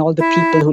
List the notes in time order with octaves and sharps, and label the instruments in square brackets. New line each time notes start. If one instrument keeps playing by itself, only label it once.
[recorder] E4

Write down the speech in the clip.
all the people who